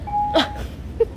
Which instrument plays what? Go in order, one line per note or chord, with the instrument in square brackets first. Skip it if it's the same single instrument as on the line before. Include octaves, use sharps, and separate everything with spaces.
[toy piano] G#5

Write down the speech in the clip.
哎，